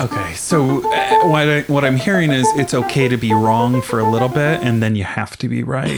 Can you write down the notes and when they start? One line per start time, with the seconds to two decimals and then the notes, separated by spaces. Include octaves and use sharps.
0.11 D4
0.51 D4
0.55 E4
0.69 F4
0.84 A4
0.97 G4
1.11 A4
1.85 E5
1.99 E5
2.14 E5
2.29 E5
2.43 A4
2.58 F4
2.72 E4
2.81 G4
2.87 F4
3.01 B4
3.30 A4
3.45 A4
3.59 B4
3.73 C5
3.89 B4
4.02 A4
4.17 G4
4.31 F4
4.46 F4